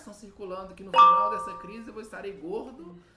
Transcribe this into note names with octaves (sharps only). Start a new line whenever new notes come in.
C5 A#5 D6